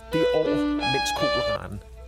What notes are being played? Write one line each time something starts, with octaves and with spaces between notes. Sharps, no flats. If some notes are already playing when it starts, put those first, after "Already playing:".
B4
D4
G#5
D5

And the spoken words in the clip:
det år, mens koleraen